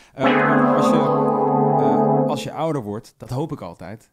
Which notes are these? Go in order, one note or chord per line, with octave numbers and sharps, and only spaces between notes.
D3 A3 B3 C4 G#4